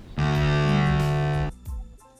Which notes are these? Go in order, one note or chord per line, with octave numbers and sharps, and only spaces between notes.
D2